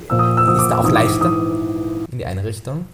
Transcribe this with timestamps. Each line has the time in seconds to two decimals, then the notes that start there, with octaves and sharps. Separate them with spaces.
0.10 A#2 F3 E6
0.19 D#6
0.37 E6
0.47 A#2 F3 D#6
0.59 D6
0.72 E6
0.83 G#2 E3 D#6
0.96 D6
1.07 D#6
1.21 E3 D#6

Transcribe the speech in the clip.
ist da auch leichter in die eine Richtung.